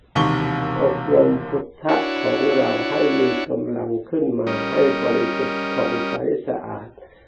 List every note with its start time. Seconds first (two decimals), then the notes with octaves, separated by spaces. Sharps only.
0.15 E1 D#2 C3 D#3 C#6 G7
1.89 D4 E4 F#4 C#5
4.47 G3 C#4 A#4 D#5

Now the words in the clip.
อบรมพุทธะ ของเราให้มีกำลังขึ้นมาให้บริสุทธิ์ผ่องใสสะอาด